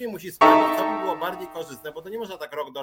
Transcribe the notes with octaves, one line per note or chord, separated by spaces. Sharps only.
D#4 A4 E5 G5 A#5 C#6